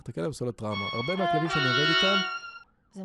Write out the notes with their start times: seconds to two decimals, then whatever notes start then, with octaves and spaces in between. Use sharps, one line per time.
0.72 C#6
1.18 F4
1.48 E4 F#4 F6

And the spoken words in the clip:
את הכלב ועושה לו טראומה. הרבה מהכלבים שאני עובד איתם, זה